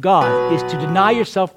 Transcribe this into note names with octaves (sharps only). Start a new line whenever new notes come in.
B2 F#3 B4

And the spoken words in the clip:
God is to deny yourself